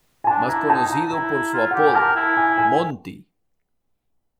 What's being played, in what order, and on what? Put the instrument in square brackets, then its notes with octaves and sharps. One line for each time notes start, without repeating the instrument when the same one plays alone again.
[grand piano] G#5
[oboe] D4 [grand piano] A5
[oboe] E4 [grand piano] A#5
[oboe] D#4 [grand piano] A5
[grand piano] A#5
[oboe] E4 [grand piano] A#5
[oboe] F4
[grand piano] F#5
[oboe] G4 [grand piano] G5
[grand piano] G#5
[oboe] A#4 [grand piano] A5
[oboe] E4
[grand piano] G#5
G#5